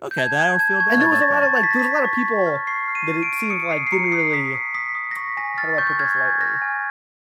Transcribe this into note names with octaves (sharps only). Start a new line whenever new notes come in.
G6
A5 G#6
F#6 G#6
A5 G#6
C#6 G#6
C#6 A6
C#6 A#6
A5 A6
A5 B6
A#6
C#6 B6
C#6
C#6
F6
C#6 C7
F6
D#7
C#6
D7
C#6
D#6 C#7
D#6 C7
C7
A#5 C#7
D#6 C7
D#6 B6
D#6
D#6 B6
D#6
A#6
C#6 B6
G#5 A#6
F6 A6
C#6 G6
F6 G#6
G#5
F6 A#6
G#5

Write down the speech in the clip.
okay, that I don't feel bad. and there was a lot that. of like there was a lot of people that it seemed like didn't really how do I put this lightly?